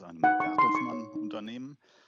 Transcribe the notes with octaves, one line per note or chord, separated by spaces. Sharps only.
D#4 F#5
C#6
D#4
C6
D#4
C#6
C#5
D#4